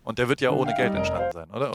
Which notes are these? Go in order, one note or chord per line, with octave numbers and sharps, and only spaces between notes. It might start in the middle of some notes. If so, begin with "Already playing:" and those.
D3
E5 F5 G5
G3 D#4
F1 A#4 D#5 D7
C5 F5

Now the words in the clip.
Und der wird ja ohne Geld entstanden sein, oder?